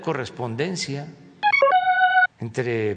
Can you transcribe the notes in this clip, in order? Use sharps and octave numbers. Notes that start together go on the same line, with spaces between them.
G#5
C#6
C#5
F#5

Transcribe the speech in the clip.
correspondencia entre